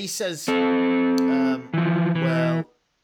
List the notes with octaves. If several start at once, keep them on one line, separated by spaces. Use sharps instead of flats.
C4 A4
E3 F3
E3